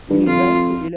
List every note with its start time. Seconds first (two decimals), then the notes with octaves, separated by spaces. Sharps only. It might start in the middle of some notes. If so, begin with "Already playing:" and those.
0.10 G2
0.26 F2 F4